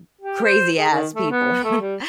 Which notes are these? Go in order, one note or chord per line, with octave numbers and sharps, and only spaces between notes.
G4
C5
G#4
D#3
A3
B3
A3
G3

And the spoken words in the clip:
crazy ass people.